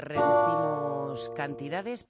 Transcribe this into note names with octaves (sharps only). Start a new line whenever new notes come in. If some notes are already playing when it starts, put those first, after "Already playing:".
A#2 A#3 D4 F#4